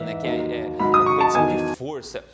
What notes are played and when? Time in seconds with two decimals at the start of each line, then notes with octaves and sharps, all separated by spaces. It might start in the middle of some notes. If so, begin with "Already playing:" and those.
Already playing: G#2 E3 E5
0.24 D#2 D#3 F#3
0.79 G#2 D#3 F#3 B5
0.94 D#6
1.06 C#6
1.21 A5
1.34 E2 D#3 F#3 G#5